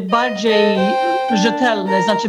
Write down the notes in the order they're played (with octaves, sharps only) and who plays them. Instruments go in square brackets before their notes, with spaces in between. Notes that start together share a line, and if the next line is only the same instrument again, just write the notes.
[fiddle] D#5
A4 D#5
C5 G5
D4
A#4 A#5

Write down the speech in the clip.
bardziej rzetelna, znaczy